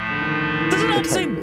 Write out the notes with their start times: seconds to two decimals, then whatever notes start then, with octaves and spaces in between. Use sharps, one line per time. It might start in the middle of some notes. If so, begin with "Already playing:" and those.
Already playing: A2 F3 A3
0.11 D3
0.21 D#3
0.59 E3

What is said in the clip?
Does it not say bit.